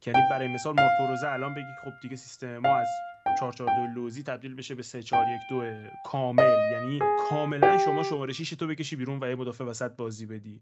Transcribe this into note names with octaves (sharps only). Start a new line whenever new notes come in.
G5
F5
F5
G5
G5
G5
D#5
G#4
G4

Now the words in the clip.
یعنی برای مثال مارکو روزه الان بگی خب دیگه سیستم ما از 442 لوزی تبدیل بشه به 3412 کامل. یعنی کاملا شما شماره 6 تو بکشی بیرون و یه مدافع وسط بازی بدی.